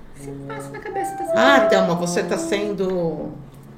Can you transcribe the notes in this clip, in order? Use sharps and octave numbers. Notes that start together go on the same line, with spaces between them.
C#3
G5
E5
F3
E4